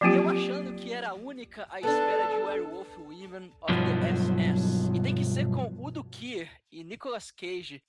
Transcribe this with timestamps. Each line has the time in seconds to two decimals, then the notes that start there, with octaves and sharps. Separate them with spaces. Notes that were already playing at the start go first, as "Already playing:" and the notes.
0.01 F3 F#3 A#3 C4 F4 G4
1.83 B3 D4 A4
3.69 B1 G2 F3 F#3